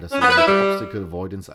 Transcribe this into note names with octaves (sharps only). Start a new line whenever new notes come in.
C#4
B3
B4
E4
G3